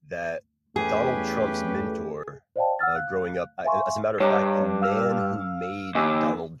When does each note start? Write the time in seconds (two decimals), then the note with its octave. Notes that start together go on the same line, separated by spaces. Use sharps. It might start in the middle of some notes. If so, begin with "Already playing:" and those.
0.76 E2 A3 C#4 G4 G#4 B4
2.56 C5 D5 D#5 F5 G5 A5
2.79 F#5 E6 F6 A6
2.96 F5 F#6
3.64 E5 F5 G#5 C6 C#6
4.20 G2 C#5 D#5 A#5
4.82 F5 E6 F6
5.95 D#2 D#5 G#5 E6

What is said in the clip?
that Donald Trump's mentor, uh, growing up, as a matter of fact, the man who made Donald